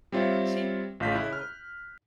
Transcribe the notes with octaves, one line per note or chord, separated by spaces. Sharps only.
G3 C4 F4 C#5 E5
A1 F4 F5 G6 B6
E4 F#6
F6